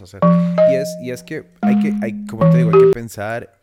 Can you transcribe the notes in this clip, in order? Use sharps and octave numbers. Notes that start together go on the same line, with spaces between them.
F3
D#5
G#3
E3
G4